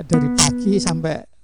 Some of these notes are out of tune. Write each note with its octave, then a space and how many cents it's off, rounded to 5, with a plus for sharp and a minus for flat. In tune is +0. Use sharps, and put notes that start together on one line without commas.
B3 -15